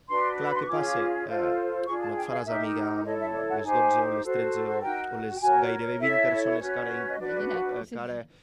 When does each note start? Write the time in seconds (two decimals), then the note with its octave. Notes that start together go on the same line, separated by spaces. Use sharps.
0.09 D4 F#4 B4 C6
0.45 B5
0.53 C6
0.60 C#6
0.68 C#4 F4 G#4 D6
1.27 F4 A4 C5
1.86 D4 F4 G#4 C#6
2.01 A5
2.16 G5
2.31 F5
2.45 D#4 G4 A#4 E5
3.05 E4 A4 C#5 D#5
3.19 E5
3.34 D5
3.49 F#5
3.63 D#4 G4 C5 G#5
4.23 F#4 A4 C5
4.82 D#4 F#4 A#4 G5
5.36 G5
5.41 F#4 A#4 C#5 G#5
6.00 E4 A4 C#5 E5
6.59 C#4 F#4 B4
7.10 D#5
7.18 D4 F#4 B4 D5